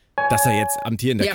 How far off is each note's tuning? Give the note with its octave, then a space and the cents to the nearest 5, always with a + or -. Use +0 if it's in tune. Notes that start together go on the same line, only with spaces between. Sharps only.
C#5 +20 G#5 +20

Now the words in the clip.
dass er jetzt amtierender ja.